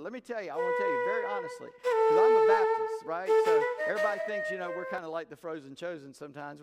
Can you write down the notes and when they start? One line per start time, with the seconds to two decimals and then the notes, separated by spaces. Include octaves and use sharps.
0.55 B4
1.84 B4
1.92 A4
3.27 A4
3.44 A4
3.60 B4
3.77 D#5
3.96 D#5
4.17 E5
4.28 D#5
4.63 C5